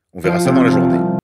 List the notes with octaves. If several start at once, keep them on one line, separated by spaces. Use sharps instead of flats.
F3
C3
F3
C2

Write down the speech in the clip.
On verra ça dans la journée.